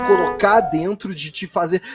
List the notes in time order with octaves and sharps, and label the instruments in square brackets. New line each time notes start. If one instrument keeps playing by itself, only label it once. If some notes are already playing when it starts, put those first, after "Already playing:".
Already playing: [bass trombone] B3
[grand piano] A4
G#4
A4
B4
F#5
F5